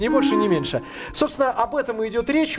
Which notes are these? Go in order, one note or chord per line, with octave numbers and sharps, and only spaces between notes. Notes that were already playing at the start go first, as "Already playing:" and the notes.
D#4
C#4
F4